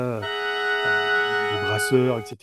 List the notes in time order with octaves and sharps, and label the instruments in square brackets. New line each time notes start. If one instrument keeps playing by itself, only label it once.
[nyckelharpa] G#4 F#5 [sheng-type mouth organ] E5 A#5 [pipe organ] F#6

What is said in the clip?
euh, les- brasseurs, etc.